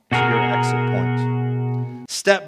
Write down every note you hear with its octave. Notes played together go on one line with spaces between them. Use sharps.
B2 F#4 G#4 A#4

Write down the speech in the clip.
to your exit point. Step